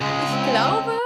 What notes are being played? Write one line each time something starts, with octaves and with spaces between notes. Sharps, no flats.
C#2 G#3
C4